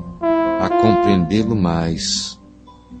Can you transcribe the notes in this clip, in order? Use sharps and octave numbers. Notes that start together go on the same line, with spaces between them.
E4
F4